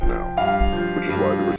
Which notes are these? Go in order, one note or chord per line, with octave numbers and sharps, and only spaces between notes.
F3 G5
G2 F5
F3
G2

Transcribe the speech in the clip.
now which is why there was